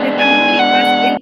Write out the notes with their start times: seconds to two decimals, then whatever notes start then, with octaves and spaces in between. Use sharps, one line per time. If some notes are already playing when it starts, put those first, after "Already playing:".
Already playing: G#3 B3 D4
0.18 G#5
0.59 F#5